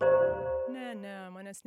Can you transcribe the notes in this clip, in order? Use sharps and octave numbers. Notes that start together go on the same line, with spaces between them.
G4 C5 D5 F5 A#5